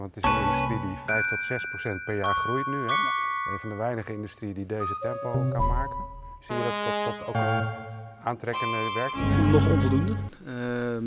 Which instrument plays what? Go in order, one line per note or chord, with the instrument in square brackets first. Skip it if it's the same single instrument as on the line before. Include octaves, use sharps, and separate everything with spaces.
[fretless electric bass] C2 A#3 [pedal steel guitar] C#4 B4 [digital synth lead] A5 [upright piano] C#6
[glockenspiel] F#6 G6 D7
C#6 F#6
C#6 D6 F#6 B6 C#7
[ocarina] D#6
C#5
[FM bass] C3
[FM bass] D#1 [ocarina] B5
[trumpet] G#3
[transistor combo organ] A2 C#5 G5 [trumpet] F5
[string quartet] C6 D6 E6
[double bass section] G1 C#2 [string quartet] C#4